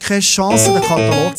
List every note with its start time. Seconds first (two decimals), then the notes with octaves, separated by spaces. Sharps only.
0.51 A2
0.65 G4
0.82 A4
0.97 A2
1.11 C#4